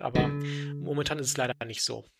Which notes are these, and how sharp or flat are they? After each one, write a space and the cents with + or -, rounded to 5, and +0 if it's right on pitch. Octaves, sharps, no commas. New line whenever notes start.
D3 -40